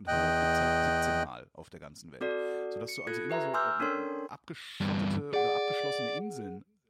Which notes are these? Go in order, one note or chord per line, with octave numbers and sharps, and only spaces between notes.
E2 D#5 G5 F#6
C4 F#4 A4 D5
C#7
F4 A4 F#6 G#6
G4 B4 E5 A#5
G#5 C6 D6 E6 F6 G6
C#4 D4 A4 A#4 C#5 C6
E2 G2
G#4 D5 F#5